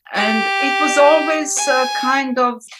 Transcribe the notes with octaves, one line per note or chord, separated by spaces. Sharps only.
G4
G#5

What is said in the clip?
And it was always a kind of